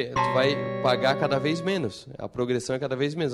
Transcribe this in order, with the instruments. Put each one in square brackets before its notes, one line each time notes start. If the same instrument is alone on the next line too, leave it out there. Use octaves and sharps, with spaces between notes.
[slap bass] B2 [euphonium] G3 [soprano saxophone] C#5 [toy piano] A5 A#5 C6